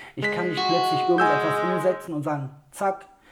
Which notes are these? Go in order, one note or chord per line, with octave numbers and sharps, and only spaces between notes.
G#3 B6
F#4
G#3 G#5 E6 G6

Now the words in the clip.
Ich kann nicht plötzlich irgendetwas umsetzen und sagen, zack,